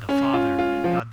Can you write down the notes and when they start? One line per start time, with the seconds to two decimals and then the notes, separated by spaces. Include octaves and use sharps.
0.09 C#4
0.34 F4
0.58 F4
0.84 F3